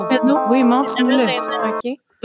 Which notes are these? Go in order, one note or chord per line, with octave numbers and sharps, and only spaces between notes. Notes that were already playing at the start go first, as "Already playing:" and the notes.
Already playing: A3 D#5
D#4
C4
A3
A3
D#4
A3 D#5
C#5
A3 C5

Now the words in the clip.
montre le dos? Oui, C'est vraiment montre-le. gênant, OK?